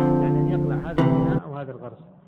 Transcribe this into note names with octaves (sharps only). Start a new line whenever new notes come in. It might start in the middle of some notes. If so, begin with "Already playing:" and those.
Already playing: D3 F3 C4
D2 C3 E3